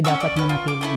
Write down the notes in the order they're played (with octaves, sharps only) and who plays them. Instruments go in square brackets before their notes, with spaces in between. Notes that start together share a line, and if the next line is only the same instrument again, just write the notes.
[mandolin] C#4 F#5 C#6 E6
D5
C#4 B4
F4
D6
A3 D4 E4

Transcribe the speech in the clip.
dapat manatiling